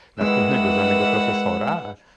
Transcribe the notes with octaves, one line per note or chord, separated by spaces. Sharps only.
D#3 E3 G#3 B4 F#5 E6